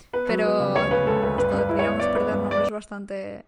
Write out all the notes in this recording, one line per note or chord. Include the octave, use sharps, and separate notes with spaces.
B3 B4
F#3
B3
C#3
D2 C#5
C#3 B4
D2 A4
D2 B4
G2 B4
G2
B4
E4
C#5
B3
B3 D5
B3
G2
D5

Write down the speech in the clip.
pero nos podríamos perder nombres bastante...